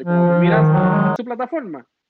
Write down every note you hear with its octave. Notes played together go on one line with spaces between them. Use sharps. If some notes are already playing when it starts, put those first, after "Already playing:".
F3
F3
F3
D#3
F#3
G#3